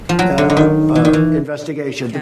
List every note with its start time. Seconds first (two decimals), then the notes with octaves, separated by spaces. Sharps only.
0.09 F3
0.19 F#3
0.38 D3
0.50 D3
0.57 D#3
0.95 E3
1.05 D#3
1.13 E3